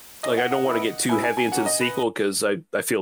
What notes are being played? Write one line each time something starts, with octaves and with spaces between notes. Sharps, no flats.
B2 A#3 C#4 E4 D#5
F#5
F#5
E3 B3 E4
F#3 B3 E4 G#5
G#5
G#5
F#3 A#3 C#4 F#5
D#5
B4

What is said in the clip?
like I don't want to get too heavy into the sequel because I I feel